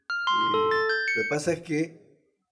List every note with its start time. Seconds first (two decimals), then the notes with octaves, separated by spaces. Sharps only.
0.10 F6
0.27 C6
0.41 C6
0.54 A4
0.71 A6
0.89 G6
1.08 C#7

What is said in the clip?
eh, lo que pasa es que